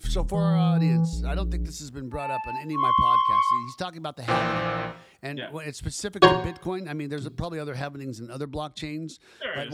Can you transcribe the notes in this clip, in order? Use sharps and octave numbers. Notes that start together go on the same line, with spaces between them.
D#1
E3
A#1
A5
C6 C#6
A#1 A#2 E3 C5 G5 D6
F#4 C#5 G5 A#5 C6